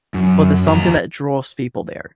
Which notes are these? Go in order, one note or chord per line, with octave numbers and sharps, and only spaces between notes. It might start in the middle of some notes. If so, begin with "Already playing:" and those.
F#2
D#2 A#5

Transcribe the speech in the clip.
But there's something that draws people there.